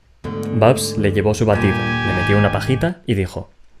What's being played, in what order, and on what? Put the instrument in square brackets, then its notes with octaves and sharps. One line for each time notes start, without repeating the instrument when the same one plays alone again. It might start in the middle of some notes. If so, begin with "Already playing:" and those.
[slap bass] D2 A3 B3 [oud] G#2 D3
[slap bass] D#2
[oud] G2 A#2 [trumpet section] G4 G#5
[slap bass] G#1 G2 [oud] D#4